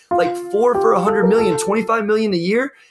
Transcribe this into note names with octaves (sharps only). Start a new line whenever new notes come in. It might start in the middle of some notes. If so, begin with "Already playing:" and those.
F4
G4
A4
A#4
A4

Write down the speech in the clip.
Like 4 for 100 million 25 million a year